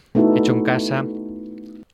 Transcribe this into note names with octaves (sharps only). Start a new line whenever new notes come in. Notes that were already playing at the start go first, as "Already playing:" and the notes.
A3 B3 D#4 E4 F#4 A4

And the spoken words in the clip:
hecho en casa